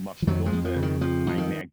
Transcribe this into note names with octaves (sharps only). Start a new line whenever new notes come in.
F3
F2 D#3 F#3
F3 G#3
F2
F3
C#3
D#3
F2 F3
F2
D#3